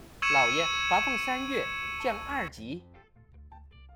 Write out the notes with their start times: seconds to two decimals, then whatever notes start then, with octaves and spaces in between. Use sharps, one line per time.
0.22 C#6 E6 G#6 C#7 D#7 E7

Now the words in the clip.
老爷罚俸三月，降二级。